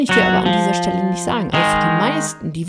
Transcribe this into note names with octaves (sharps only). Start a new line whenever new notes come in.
F#3 F#4
F3
D#3 G#3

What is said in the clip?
ich dir aber an dieser Stelle nicht sagen. Aber für die meisten, die